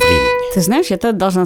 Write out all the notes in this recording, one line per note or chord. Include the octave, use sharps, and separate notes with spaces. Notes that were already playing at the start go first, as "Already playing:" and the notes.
Already playing: B4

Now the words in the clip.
времени. Ты знаешь, я должна